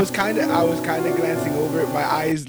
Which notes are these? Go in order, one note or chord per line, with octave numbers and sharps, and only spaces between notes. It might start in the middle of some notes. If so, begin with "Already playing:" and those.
Already playing: B2 C4 D4
D#4
E4
C#4 D#4
B2 B3 C#4
F#4
F4
D4 E4
B2 C4 D4
C#4
C4 D4
E4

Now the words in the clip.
was kind of. I was kind of glancing over it. My eyes